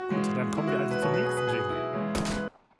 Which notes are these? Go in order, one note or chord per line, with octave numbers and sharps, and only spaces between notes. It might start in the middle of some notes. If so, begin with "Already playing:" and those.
Already playing: F#4
C#3 E3 G#3
E4
F#4
B4
B2 F#3 C#5
B4
G#4
B4
G#4
E4
C#3 E3 G#3
B4